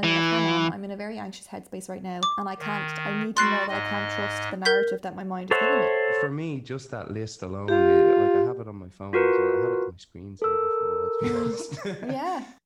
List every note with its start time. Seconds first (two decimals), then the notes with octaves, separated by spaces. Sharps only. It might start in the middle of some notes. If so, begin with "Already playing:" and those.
0.04 E3
2.23 D6
2.60 D#3
3.37 G3 F#4 C6 F#6 A6 C7
3.69 G#2 D#5
4.65 A#4 G6 B6
5.51 A4 C5 C#5 E5 F#5
7.68 F4 G4
9.13 F4 F#4 A#4 B4
10.42 A4 A#4 E6